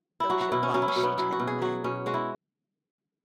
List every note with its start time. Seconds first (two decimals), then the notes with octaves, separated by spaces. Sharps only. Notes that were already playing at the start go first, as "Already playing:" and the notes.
0.20 E4
0.30 F#3 F#4
0.41 F#4
0.52 B2 E4
0.63 C#4
0.74 F#3 C#4
0.82 E4
0.88 C#4
0.96 B2
1.03 B3
1.18 F#3 E4
1.32 F#4
1.40 B2
1.47 G#4
1.62 F#3 F#4
1.84 B2 C#4
2.06 G#3 F#4
2.14 E4